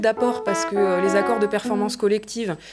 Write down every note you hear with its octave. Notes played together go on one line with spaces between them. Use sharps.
B3 A4
E4
C#4 F#4
E4
F#4
B3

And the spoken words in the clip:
D'abord parce que les accords de performance collective,